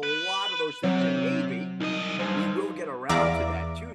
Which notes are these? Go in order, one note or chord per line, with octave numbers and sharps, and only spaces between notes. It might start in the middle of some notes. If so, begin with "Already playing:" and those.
B4
C3 F#3 C4 C#5
C2 D#4 D#5
G2 C5 G#5
E2 D5 E5 F5 A#5 D6